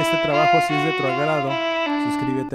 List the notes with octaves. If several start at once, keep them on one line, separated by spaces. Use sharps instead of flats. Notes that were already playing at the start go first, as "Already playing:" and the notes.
Already playing: E4
F4
F#4
F4
E4
D4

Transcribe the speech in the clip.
este trabajo si es de tu agrado, suscríbete